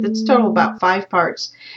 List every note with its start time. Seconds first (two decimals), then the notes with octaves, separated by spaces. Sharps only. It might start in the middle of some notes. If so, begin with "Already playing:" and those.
Already playing: A3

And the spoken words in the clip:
That's total about five parts